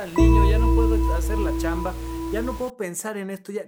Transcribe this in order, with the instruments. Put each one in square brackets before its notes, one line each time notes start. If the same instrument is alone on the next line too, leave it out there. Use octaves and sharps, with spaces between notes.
[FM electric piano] A#1 E4 B5